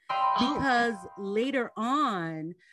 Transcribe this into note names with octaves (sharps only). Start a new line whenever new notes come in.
D#5 F5 G5 B5 C6 E6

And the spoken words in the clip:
oh. because oh. later on,